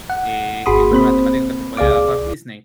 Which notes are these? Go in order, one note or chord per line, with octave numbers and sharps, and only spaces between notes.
F#5
G1 F#4 G#4 B5 C6 D#6
A#3 C4 C5 B5
C#2 G#4 D5 F5 D6